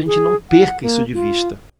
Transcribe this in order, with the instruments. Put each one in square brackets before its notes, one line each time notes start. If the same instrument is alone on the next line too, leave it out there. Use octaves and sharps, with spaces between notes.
[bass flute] G#4
F#5
A#3
F4